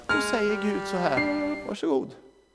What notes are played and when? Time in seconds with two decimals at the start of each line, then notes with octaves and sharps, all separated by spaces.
0.09 G#3 F6
0.49 G3
1.17 D4 C7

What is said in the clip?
Då säger Gud så här, varsågod,